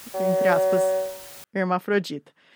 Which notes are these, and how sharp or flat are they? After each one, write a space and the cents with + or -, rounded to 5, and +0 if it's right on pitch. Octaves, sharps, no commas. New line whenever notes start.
F#3 +35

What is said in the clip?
entre aspas, hermafrodita.